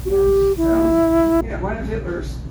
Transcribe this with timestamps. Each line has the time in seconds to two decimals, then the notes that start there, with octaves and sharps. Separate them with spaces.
0.05 F#4
0.10 G4
0.57 E4